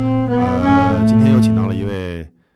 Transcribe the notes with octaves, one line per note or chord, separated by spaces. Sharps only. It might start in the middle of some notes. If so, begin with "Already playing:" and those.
Already playing: A#2 C4
B3
A2 C#4
A3